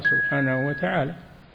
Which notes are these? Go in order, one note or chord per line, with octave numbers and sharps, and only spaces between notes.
G#6